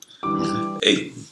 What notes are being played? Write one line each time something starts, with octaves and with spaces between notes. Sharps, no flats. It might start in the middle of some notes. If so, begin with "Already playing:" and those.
E3 G3 D4 D6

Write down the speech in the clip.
Mm-hmm. It